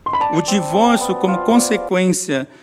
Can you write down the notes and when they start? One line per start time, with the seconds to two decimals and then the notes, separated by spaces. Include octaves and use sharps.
0.06 C6
0.13 B5
0.20 D5 A5
0.48 C4
0.74 C4
1.01 B3
1.28 F4
1.54 D5